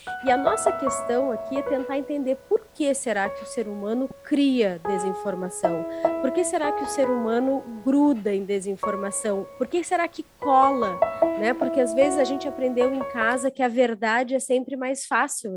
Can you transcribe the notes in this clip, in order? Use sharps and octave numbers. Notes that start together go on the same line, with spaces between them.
F#5 F#6
F#5 F#6
E5 E6
E5 E6
C#5 C#6
C#5
B4
C#5
G#4 G#5
E4 E5
E4 E5
G#4 G#5
G#4 G#5
B4 B5
C#5 C#6
B4 B5
C#5 C#6
C#5 C#6
E5 E6
E4 E5
E4 E5
F#4 F#5
C#5
C#5
C#5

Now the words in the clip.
E a nossa questão aqui é tentar entender por que será que o ser humano cria desinformação? Por que será que o ser humano gruda em desinformação? Por que será que cola né? Porque às vezes a gente aprendeu em casa que a verdade é sempre mais fácil,